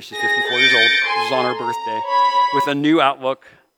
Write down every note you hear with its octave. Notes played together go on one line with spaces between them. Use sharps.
G#4 A#6
G6 A6 A#6 C#7 D7
A4 G#5 C6
A#5
C#5 B5